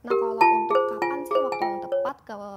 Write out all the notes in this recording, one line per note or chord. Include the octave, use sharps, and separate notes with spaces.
G4 A#4
F4 A5
G#4 C5
F4 G#5
G#4 C5
G#5
F4 G5
C#5